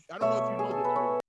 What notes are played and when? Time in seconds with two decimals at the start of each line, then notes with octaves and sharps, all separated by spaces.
0.21 B2 A3 C#5 E5
0.59 G#4
0.71 A4
0.84 B4
0.96 C#5